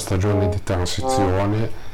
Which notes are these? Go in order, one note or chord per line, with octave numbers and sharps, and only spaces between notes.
G#3
C3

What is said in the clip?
stagione di transizione